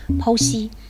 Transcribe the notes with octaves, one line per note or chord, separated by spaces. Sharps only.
E2 C#4
B2 C#4